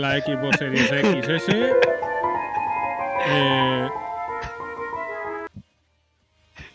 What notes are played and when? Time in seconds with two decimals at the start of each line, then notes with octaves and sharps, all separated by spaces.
0.09 D5 D#5
0.25 D4 D#5
0.41 D5
0.58 A4
0.74 A4 C5
0.89 A4 C#5
1.06 F4
1.22 A#4
1.38 F4
1.55 F4
1.61 C5
1.70 F4 B4
1.86 D5 E5
2.02 D5 A5
2.19 F4 B5
2.35 G#5 A#5
2.51 G#5
2.57 A5
2.67 F5 A#5
2.76 B5
2.83 C#5 A#5
2.99 G5 C6
3.15 C5 B5
3.31 G5 C6
3.41 B5
3.47 E5 A#5
3.60 A4 B5
3.79 F5
3.95 F5 A5
4.12 A4
4.28 A#4 B5
4.44 A#4
4.60 A#4 C6
4.76 A#4 C6
4.93 E5 B5
5.08 G#4
5.25 E4 A#5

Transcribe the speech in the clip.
la Xbox Series XS. eh,